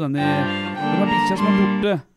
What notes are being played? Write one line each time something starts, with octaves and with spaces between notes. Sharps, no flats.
G2 F3 D4 G5
F5
D3 G3 A#3 D4 G5
A#5
A#2 G3 A#3 D4 C6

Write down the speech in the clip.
Denne, denne bikkja som er borte.